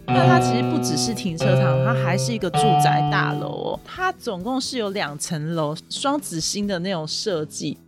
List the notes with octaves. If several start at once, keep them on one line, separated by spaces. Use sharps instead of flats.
B2
C3
B2
C3
D3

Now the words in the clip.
那它其实不只是停车场，它还是一个住宅大楼哦。它总共是有两层楼，双子星的那种设计。